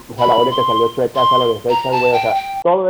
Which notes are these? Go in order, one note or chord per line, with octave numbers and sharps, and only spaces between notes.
B5
C6
C6
A#5
A5
G5
G5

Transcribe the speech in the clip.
zanahoria que salió chueca, se lo desechan, güey, o sea, todo